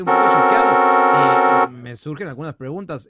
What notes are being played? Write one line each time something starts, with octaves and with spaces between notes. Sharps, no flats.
C4 C#4 F#4 A4 A#4